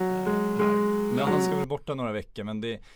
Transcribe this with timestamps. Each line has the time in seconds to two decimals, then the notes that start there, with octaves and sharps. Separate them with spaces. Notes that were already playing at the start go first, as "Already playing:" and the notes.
Already playing: F#3
0.26 G#3
0.59 G#3
1.27 F#3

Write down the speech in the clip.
eh, här. Men Men han ska väl borta några veckor men det